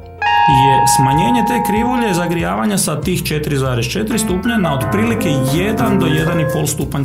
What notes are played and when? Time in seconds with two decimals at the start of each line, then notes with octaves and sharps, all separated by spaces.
0.22 G#5 A#5
4.11 A3
4.45 F#6
4.64 E5
4.81 G#2
5.02 A2
5.18 C4
5.47 C#2
5.78 C3
6.10 G#6
6.27 C5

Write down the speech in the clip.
je smanjenje te krivulje zagrijavanja sa tih 4,4 stupnja na otprilike 1 do 1,5 stupanj